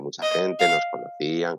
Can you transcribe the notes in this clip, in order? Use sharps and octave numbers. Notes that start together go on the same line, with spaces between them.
D#5
F5